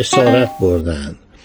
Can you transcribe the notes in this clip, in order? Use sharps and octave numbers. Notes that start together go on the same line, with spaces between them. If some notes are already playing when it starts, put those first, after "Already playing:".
F#4
G#3
C4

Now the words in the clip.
اسارت بردن.